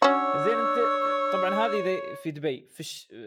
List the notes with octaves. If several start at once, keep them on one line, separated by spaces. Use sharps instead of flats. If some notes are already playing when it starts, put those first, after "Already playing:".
C#4 D4 F#4 C#5 C#6 E6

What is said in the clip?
زين أنت طبعا هذه إذا في دبي في الش...